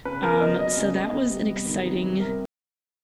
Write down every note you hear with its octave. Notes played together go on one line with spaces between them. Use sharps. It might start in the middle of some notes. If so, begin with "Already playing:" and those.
C#3 B4
B3 A#4
C#3 D#5
F#3 D#5
C#3
B3
C3
G3
B3
D#3
C3
G3
C3 A#4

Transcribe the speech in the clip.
Um, so that was an exciting